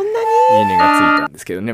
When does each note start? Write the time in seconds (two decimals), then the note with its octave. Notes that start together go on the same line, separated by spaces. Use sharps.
0.23 A5
0.79 D4 D#5 F6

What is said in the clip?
いいねがついたんですけどね。